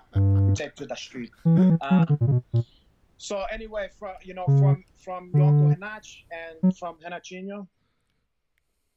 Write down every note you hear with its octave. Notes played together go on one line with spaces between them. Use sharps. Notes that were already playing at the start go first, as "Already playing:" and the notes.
G2
E3
F#3
E3
F#3
E3
D3
A#2
C#3
B2
A#2
C#3
D3
F#3